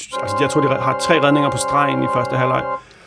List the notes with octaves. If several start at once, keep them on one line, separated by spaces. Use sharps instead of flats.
G3 C#4 C5 C6 F6